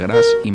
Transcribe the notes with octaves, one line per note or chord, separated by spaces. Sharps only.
A#4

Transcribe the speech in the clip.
gras i